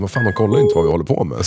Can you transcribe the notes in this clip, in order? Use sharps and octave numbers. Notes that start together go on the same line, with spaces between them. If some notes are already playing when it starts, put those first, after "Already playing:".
G#6
C6
G#4
G#4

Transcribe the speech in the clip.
Vad fan de kollar ju inte vad vi håller på med.